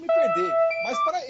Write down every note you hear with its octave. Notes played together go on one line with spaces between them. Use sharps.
E5
D7
D6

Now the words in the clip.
me perder. Mas para